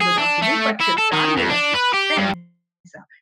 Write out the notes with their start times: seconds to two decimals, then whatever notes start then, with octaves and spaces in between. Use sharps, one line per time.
0.01 G#4
0.18 D4
0.42 A3
0.81 E4
0.99 A4
1.13 D#3
1.37 F2
1.50 D4
1.74 B4
1.94 G4
2.17 G2